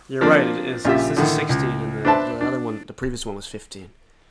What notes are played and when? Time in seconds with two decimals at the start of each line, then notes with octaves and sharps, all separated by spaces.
0.21 F3 A#3 C4 D4
0.85 A#1 C#3 F4 G4 E5
1.17 A2 D3 D#3
1.49 C#2
2.05 D4 B4 C5 E5 A5
2.41 D4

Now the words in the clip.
You're right. It is. It's, this is 16, and the the other one, the previous one was 15.